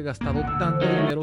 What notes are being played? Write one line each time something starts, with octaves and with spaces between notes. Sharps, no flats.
D#2 A#2 A#3
A1 F#5
D3 E6
F3
D#3 F#3
A2 A3